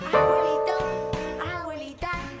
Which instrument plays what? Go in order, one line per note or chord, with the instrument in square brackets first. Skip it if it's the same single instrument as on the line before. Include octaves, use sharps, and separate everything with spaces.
[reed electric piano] A4 C5 D5 D#5 A5